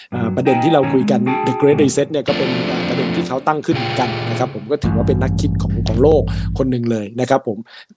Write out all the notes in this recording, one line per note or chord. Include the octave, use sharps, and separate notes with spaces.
G2 F#3
D#4 C5 D#5 G5 G#5 A#5
G#2 B2 D#3 C#4 C#5 A#5
G#3
D4 F#4 G#4 G5 A5
G2 B2 D#3 G3 G#3
F3 A3 C4 D4
A#2 C#3 F4 G#4 G5
A1 G2